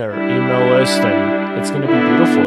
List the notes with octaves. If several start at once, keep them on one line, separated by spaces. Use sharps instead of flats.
G3 D4 E4
D3 B3 D4 E4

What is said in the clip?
or email list and it's going to be beautiful.